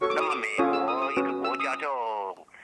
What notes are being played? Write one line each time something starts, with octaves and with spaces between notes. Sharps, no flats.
F#4 A4 C#5 C#6
D6
D#6
D6
C#4 F4 A4 C#5 D#6
E6
D#6
D#6
C#4 F#4 B4
E6
D#6